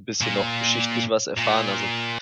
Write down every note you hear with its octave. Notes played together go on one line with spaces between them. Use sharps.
A#2
A#2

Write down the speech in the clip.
ein bisschen noch geschichtlich was erfahren, also